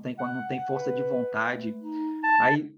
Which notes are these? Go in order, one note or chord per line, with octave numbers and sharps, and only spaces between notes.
F#5
B4
A3
D#4
A5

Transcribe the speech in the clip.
tem, não tem força de vontade. Aí,